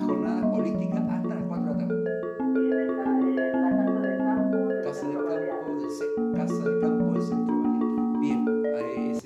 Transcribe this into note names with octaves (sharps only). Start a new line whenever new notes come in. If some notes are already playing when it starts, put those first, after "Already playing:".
Already playing: G3 A#3 D4
F4
A#3
G3
F4
F3
A#3
F3
F4
F3
A#3
F3
A4
C5
F4
C4
A4
C5
F4
C4
F4
C5
C4
G3
F4
C5
C4
G3
A4
C5
F4
D4
A4
C5
F4
D4
F4
A4
A#3
F3
F4
A4
A#3
F3
F4
A#3
D4
A#3
F4
A#3
D4
A#3
A4
D5
E4
A#3